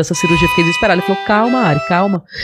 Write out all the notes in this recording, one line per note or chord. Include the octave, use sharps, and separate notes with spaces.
B5 D#6
G4
E5